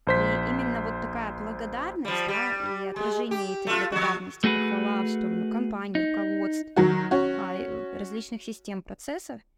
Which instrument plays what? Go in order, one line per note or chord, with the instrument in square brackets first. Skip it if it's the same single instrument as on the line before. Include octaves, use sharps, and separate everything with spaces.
[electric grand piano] A#1 C5 B6
[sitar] F3 G3
G3
G#3
G4
A3 F4
F3 F#4
[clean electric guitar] A3 F#4 G#4 B4
D#4
[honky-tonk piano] D#3 F#3 F#4
C#4 F#4